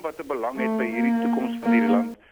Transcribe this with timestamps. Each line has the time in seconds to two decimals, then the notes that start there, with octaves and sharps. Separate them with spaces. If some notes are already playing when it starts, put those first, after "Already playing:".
0.56 A3
0.91 A#3
1.63 A#3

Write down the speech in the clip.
wat 'n belang het by hierdie toekoms van hierdie land